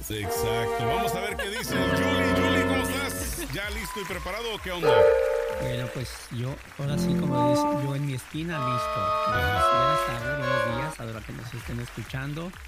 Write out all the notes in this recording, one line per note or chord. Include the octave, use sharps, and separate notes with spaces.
A#3 G4
F#2 C3 A4
A4 A#4 C5 D5 A5
F1
D4
A3 D#5
B3 F#5
F4 C#5 E5
D4
D4 C5 C#5
D#3 C#4